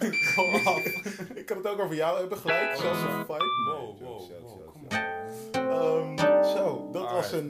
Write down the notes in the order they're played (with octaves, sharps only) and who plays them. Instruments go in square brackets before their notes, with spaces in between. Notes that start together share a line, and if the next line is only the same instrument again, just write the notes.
[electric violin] D7
[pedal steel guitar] G#4 B4 E5 G5 A5
E3 G#3 B3
D6
[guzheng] A3 D#5 F#5 G5 A5
C4 F#4
G3 D4 D#4 A4